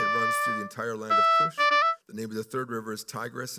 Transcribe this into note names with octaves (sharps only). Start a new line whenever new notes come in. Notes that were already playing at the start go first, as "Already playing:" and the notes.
Already playing: D5
E5
D5
D5
E5